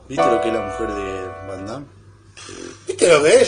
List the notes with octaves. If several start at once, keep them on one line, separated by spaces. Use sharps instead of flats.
B4 D5 E5 F#5 C#6 D6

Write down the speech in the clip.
¿Viste lo que es la mujer de Van Damme? ¿Viste lo que es?